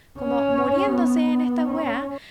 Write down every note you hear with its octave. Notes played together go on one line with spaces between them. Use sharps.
C#4
B3
C#4